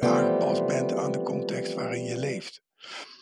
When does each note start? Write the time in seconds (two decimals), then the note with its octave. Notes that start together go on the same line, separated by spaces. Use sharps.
0.03 E3 F3 G3 A3 B3 C4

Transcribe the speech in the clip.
aangepast bent aan de context waarin je leeft.